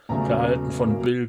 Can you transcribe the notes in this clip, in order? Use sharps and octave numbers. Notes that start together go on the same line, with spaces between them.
E1 E2 C#3 F#3 A3 A#5
C#3 F#3 A#3